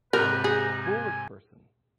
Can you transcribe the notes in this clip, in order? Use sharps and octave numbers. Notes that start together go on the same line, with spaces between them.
G#2 C3 A#4 B4 F#6 G6
D#4 G#4
G#5